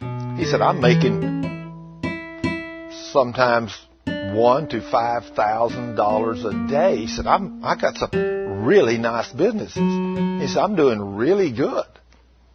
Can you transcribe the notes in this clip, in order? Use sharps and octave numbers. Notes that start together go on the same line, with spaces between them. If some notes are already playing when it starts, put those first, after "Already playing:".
B2
D3
E3
G3
C#4
E4
E4
E4
D4
D4
B3
A#3
G3
F#3
F#3